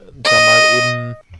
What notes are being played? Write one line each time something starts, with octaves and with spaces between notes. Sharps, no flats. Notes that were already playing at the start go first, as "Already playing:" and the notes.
D#5